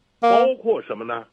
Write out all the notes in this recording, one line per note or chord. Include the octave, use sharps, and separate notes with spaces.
A#3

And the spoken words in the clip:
包括什么呢？